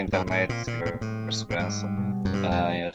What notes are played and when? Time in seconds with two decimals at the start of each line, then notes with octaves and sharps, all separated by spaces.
0.08 G#2
0.12 G2 C4
0.27 G#2
0.30 A2
0.49 A#2 C4
0.67 A#2
0.85 A2 G#3
0.94 A#2
1.01 A2
1.23 G#3
1.50 A2
1.59 G#2 G3
1.97 B2
2.25 F#2
2.33 G2 C4
2.51 F2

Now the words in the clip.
internet, se tiver segurança, a